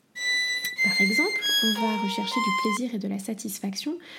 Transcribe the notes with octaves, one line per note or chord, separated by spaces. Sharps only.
B6
C7
G#6
A#4
C6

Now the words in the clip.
Par exemple, on va rechercher du plaisir et de la satisfaction